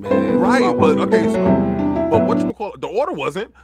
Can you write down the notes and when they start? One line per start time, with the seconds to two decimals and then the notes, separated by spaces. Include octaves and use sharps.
0.05 B4
0.11 G2 E3 A3 C4 C5
0.28 B3 B4
0.44 B3 B4
0.78 A2 G3 C4
1.12 A3 A4
1.23 A3 A4
1.34 F#3 F#4
1.45 E2 C3 G3 C4 E4
1.79 D4
1.96 E4
2.13 A2 F#3 B3 E4
2.30 D4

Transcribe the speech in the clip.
man. Right, why I want but okay, pick 'em up. But what you call the order wasn't.